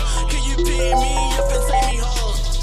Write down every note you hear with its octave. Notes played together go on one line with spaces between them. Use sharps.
B5
F4
C5
G5
A#5
C#5
B4
G5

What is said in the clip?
Can you pick me up and take me home?